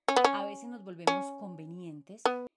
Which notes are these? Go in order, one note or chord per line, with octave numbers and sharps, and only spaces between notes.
C#4
B3
C#4
C#4
B3